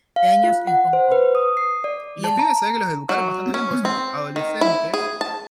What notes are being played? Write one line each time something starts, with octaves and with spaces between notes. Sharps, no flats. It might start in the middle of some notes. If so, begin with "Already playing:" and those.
F5
F4
F#5
C5
B4
D#6
C7
D5
A5
A#5
F#3
C#4
C4
D#3
E4
G#4
A5